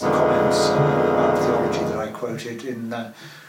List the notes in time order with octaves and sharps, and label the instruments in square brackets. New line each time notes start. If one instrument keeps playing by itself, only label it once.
[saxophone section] F2 B2 D3 D#3 G#3 B3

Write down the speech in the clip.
The comments uh, about theology that I quoted in uh,